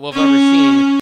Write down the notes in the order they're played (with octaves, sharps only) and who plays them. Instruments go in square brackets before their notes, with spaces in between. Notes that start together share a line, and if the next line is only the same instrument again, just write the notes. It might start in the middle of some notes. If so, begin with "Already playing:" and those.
[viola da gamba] C#4